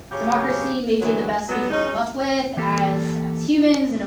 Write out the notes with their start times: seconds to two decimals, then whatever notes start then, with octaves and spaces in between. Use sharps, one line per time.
0.11 C#3 F#3 C#4 G4 C#5
1.00 D2 D3 E3 F#3
1.48 F#3 G3 B3
1.70 E2 C#4 D#4
2.57 E3 A#3 G4 A4